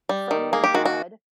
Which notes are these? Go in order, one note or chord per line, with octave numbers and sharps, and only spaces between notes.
G3
D#3
A#3 G#4
G4
D#3 F#4
F#4